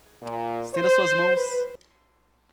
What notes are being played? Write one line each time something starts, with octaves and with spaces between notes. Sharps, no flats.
A#2
C5
B4